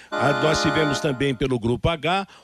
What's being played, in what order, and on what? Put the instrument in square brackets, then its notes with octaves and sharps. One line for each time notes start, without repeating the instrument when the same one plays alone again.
[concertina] G#3 D4 F4 D#5 D6 F#6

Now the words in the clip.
Ah, nós tivemos também pelo Grupo H